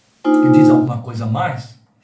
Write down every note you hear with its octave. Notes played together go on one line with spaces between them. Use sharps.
A#3 D4 D#4 F4 C5 G#5